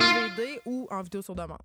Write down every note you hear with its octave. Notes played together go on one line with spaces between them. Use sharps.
F4